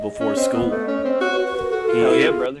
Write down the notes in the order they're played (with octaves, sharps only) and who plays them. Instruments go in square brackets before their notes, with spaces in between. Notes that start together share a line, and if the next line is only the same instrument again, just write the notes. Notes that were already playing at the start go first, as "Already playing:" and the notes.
Already playing: [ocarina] D#5
[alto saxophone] C#4
C4
B3
A3
C#4
C4
[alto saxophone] F#4 [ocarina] C#5
[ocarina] B4
[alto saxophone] F#4
[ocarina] B4
[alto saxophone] F#4 [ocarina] A#4
[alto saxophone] F#4 [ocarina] A4
[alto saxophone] F4
E4
[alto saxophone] F4 [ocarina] G#4 A4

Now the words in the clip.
before school. He, Hell yeah, him, brother.